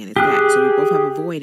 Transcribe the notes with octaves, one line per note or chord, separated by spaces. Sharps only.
G4 G#4 F#6